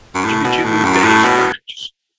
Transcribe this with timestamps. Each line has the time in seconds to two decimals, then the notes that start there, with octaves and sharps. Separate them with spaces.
0.15 F#2
0.25 A2
0.44 B2
0.64 A2
0.84 F#2
1.04 A2
1.24 B2